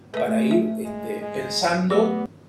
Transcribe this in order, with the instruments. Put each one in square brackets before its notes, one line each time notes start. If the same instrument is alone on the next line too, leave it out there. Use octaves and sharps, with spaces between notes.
[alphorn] G#3 [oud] A3 [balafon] B4 E5
[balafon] E5
[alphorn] G#3
G#3
[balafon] F#3 A3 G4 [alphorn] B3